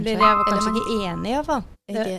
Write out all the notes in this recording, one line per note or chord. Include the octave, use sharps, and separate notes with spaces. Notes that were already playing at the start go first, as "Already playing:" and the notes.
C6 D#6 E6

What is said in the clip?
Eller jeg var kanskje ikke enig, iallfall.